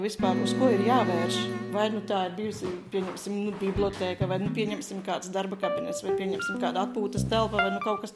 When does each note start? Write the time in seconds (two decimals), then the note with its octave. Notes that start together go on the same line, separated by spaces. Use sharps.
0.19 A#2 G#3 B3 F#4
3.76 D1 B1 F2 D4
3.89 G2
4.21 C3 E3
4.45 D#3 A3 B3 C4
4.67 C#4 D4
5.64 D5
6.09 G4
6.40 F6
6.54 B3
7.17 C2
7.59 F5
7.81 D6